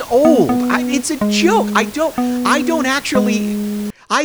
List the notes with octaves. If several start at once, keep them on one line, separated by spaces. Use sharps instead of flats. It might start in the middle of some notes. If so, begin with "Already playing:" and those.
B3
B3
G#3
B3
G#3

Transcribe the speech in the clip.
old. I, it's a joke. I don't. I don't actually. I